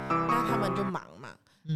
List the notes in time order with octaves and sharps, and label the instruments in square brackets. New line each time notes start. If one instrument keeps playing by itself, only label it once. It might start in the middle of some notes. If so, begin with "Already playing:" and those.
Already playing: [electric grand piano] C2
E3 D6 E6
C#6 D#6
C3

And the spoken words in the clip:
那他们就忙嘛，嗯。